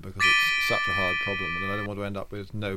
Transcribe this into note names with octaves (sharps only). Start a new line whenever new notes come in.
D6 A6 B6 D7 D#7 G7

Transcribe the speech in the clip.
because it's such a hard problem, and I don't want to end up with no